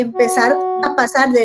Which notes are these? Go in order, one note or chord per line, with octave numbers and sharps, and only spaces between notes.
F#4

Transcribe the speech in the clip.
empezar a pasar de